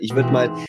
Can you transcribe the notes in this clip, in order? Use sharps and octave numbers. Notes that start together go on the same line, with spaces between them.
B2
E3
C4
G#2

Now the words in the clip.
Ich würde mal